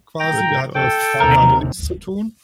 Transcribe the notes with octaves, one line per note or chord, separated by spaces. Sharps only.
G5 A#5
A4 G5
D#2 C3 A#4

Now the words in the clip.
quasi. Wir hatten jetzt ein paar Tage nichts zu tun.